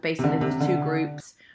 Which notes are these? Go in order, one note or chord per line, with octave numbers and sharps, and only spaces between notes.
C3
D3
C3
D3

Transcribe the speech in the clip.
basically there was two groups.